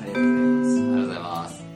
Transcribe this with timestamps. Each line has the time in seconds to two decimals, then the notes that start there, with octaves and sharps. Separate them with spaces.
0.15 B3 G4 C5